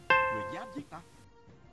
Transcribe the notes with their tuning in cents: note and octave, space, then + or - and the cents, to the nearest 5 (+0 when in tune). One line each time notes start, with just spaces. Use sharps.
C5 +0 A5 +0